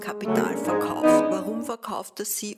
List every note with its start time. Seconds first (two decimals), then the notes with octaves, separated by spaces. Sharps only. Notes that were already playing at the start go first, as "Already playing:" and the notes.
Already playing: G#3
0.24 C#3 F#3 G#3 A3
0.35 A#3
0.44 C#4
0.54 D4
0.63 G#2 F3 G#3 D#4
0.95 D4
1.02 E3 G#3 B3 C#4 D#4